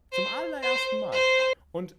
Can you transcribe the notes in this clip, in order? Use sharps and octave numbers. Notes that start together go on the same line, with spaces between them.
C5
C5
C5